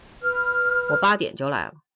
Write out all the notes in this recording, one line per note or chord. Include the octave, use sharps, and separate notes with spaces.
B4 F6